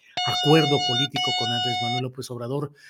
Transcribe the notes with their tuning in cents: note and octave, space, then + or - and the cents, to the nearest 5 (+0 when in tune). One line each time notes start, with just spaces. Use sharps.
F#5 -35
F#5 -20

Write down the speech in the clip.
acuerdo político con Andrés Manuel López Obrador,